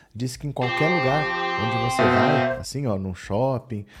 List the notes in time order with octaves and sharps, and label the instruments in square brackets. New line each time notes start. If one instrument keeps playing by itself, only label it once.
[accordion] F3 G4 [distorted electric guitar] C4
[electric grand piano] B2 [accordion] A#3 C5 [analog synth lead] E5